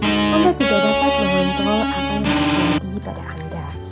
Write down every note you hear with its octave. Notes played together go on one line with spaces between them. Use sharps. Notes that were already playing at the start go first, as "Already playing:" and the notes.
G#3 D#4
C#4
D#3 D4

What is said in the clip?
Anda tidak dapat mengontrol apa yang terjadi pada Anda,